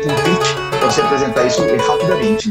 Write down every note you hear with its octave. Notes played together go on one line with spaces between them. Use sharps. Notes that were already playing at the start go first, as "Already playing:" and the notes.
Already playing: A3
C#3 E4
G#4
F#4
C#3 G#4
F#4
F#3 A4
G#4
F#4
G#4
A3
A2 D#5
C#5
A2
B4
A3 C#5
B4
A4